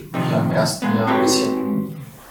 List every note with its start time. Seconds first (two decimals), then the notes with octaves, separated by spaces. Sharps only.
0.14 C3 D#3 F3
0.82 G#3 B3
1.07 C4 F#4 G4 B4 C#5